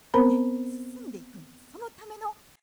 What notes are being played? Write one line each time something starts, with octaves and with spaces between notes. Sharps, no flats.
B3 C4 A#4 C5 A#5 B5